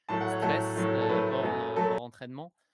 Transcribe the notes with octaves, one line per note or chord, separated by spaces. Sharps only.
A2 F#3 A3 A5
F#5
C#5
A2 F#3 A3 A4
A2 F#3 A3
A4
A2 F#3 A3 B4
F#2 F#3 A3
F#3 A3 A4